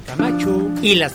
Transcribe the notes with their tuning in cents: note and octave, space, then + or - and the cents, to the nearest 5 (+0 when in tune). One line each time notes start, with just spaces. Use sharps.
F3 -5 D4 +0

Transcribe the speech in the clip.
Camacho y las